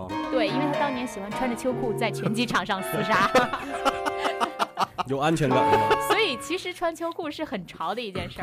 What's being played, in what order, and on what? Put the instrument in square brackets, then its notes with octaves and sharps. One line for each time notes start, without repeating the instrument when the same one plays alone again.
[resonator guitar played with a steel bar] D#4 C5 C#5
D#4
D3 D#3 F#3 C4
A3 A#4 C5 C#5 D#5
G3 G#3 A#3 B3 E4
[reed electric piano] C#3 A#3 F4 G4 A#4
[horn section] C4 F4 F#4 E5 A5
F4 G4 C5 D5 F5
[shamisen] D3 D4 [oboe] C#5